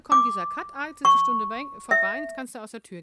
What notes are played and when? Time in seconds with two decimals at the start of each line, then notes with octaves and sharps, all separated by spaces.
0.12 D6
1.05 C#6
1.91 E5